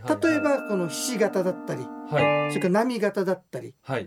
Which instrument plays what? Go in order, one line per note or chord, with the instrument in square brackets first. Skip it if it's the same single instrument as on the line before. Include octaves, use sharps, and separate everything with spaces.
[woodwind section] A#3 B3 D4 [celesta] D#5 F6 E7
[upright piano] D3 G#5 B6 [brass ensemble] D5 [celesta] C7 D#7 F7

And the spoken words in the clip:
はい。例え。ばこのひし形だったりはい。それから波形だったりはい。